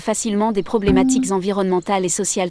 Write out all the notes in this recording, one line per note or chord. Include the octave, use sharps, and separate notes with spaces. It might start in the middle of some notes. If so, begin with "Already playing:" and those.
C4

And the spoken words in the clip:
facilement des problématiques environnementales et sociales